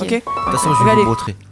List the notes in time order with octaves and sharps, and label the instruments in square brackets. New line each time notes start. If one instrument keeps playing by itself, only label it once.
[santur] C#6
E6
D6
B5
D#6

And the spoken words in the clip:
Ok De toute façon, je vais Allez. vous montrer.